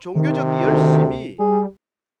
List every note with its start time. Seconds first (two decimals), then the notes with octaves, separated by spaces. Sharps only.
0.16 C3 D#3
0.65 D2
1.39 G3 G#4